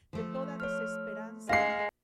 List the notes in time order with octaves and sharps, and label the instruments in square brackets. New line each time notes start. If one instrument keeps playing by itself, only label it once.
[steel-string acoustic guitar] F3 A3
[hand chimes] C#5 F6
[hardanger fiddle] G#3 [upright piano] F5 C7 [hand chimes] A#6 C#7